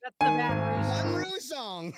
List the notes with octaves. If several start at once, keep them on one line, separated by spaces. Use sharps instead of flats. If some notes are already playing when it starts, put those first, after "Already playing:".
D#3 G#5
G#1
G#1
D#3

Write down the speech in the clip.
that's the Baton Rouge. Baton song. Rouge song.